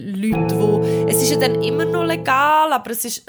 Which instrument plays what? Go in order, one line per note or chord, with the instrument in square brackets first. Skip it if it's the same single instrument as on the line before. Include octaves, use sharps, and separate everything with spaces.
[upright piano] D#1 F#5 D#7 [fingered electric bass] E3 [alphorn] A4